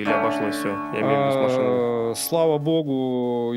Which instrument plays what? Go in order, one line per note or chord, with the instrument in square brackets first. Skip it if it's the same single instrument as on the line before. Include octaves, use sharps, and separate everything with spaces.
[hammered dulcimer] D3 A3 C#4